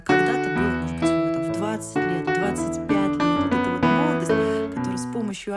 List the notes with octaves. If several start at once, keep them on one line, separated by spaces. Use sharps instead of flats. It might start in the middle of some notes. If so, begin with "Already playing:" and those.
D3 F#4
E2
E3 E4
A2
D3 F#4
F#4
E2
E4
D3 D4
D4
F#2
B3
E3 B3
F#2 A3
B2